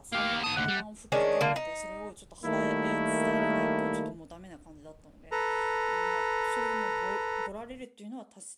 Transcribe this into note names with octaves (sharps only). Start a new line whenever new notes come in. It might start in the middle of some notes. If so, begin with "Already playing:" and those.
A#3 G4 F5
G#2 A5 D#6
D#2 D3 F#5
G3
D#3 G#3 C#4 D4
D3 A#3
D#4
D#3 G3 A3 A#3 E4
A4 B4 A#5